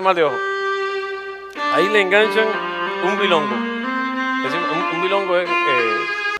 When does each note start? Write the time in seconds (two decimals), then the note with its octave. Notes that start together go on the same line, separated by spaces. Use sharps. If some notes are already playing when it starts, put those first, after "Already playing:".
0.26 G4
1.56 D4
2.21 G3
2.54 F3
2.86 G3
3.18 G#3
3.50 A#3
3.83 C4
4.16 C4
4.47 D4
4.81 F4
5.46 F4
5.78 G#4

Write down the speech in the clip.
mal de ojo. Ahí le enganchan un bilongo. un, bilongo es eh,